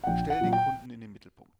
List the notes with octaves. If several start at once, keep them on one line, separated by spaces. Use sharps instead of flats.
F#5
A#1 G5
F#5
A#2 F#3
G5